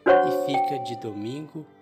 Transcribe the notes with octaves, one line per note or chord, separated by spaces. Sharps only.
D4 F#4 C5 C#5 F#5 C#6
G5